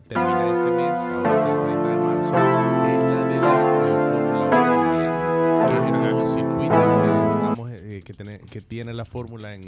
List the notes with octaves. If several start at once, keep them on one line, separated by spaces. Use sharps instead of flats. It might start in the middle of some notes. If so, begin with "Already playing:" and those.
F3 B3 F4
D3 F3 A3
C3 F3 A3 E4 A4
D3 A3 C4 F4
E3 B3 E4 G#4
C3 E3 A3
A2 E3 G#3 B3 E4